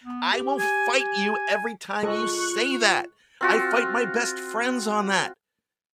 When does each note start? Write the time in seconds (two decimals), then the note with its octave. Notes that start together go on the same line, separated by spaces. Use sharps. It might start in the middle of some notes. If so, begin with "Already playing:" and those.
0.04 B3
0.33 G4
0.59 G#5
1.00 G#5
2.03 G#3 F4 A4 D#5 C#6 F#6
3.41 C4 F4 F#4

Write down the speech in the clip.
I will fight you every time you say that. I fight my best friends on that.